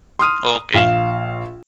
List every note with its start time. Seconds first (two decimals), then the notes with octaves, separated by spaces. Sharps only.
0.19 C6 D#6 F6 D#7
0.74 A#1 F5 E7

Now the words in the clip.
Ok.